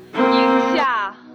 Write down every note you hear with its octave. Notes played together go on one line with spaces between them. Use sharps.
A#3 C4